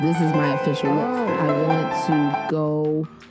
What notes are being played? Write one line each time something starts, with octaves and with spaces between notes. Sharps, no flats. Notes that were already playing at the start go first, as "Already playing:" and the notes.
Already playing: F#2 E3 A3 G5 A5
F#5
C5
B4
A4
B4
F#2 D3 F#3 C4 E4 C5
E5
G5
A5
G5
G5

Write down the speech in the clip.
This is my official Oh. list. I want to go